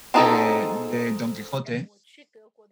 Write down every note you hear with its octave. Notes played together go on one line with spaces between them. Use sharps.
C4 D4 D#4 G#4 A4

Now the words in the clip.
de Don Quijote.